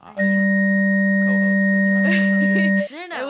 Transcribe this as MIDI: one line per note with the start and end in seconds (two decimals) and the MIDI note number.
0.18 2.79 55
0.18 2.79 94